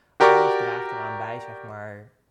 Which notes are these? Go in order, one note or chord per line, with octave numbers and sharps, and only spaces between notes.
F#4 G4 A#4 D5 C#6 D6